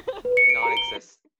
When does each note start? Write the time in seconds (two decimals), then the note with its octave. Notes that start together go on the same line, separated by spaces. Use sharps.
0.25 B4
0.37 C#7
0.50 D7
0.62 A#5
0.77 G7